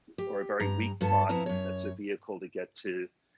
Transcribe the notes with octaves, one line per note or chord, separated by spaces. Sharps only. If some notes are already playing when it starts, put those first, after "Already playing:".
G4
G2 A#5
G2 B3 A4 A5
F2 B3 C4 E4 A#5
F#2 C#5